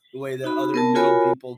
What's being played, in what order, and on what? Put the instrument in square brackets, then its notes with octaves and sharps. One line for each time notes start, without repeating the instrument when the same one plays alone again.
[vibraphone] D#4 F#4 B5
B3 A#4 A5
F4 F#4 A#4 C#5 G#5 B5